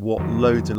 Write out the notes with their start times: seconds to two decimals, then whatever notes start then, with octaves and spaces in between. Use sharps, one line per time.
0.18 F2 D#3 F#3